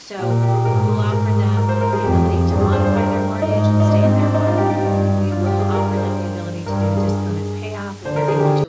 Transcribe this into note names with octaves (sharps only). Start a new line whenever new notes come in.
A#2 G4
A#4
G4
G#4
G#2 A#4
G#4
G#2 A#4
A#4
C5
A#4
G#4
F2 G4
G2 G#4
G#4
C5
C5
A#4
G#2 D#4
D#4
D4
C4
D4
D#4
F4
G4
G4
G2
G2 F4
G4
G#4
A#4
C5
G2 A#4
A#4
G#4
D3 C5
A#4
G#4
G4